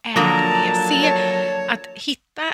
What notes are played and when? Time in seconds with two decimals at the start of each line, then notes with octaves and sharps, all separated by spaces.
0.16 D3 F3 F#3 A#3 A#4 A5 A#5
1.02 C#5